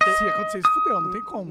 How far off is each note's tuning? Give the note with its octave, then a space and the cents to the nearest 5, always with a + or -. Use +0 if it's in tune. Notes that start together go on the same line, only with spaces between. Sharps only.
D#5 +15
D#6 +20